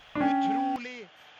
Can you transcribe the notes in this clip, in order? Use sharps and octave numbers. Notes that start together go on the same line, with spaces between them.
D4
C#4 G5